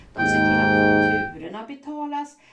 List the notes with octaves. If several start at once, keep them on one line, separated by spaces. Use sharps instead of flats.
D#2 G#2 G5